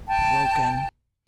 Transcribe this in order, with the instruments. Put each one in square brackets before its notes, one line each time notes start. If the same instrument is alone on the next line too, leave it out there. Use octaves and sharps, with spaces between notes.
[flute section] G5 A5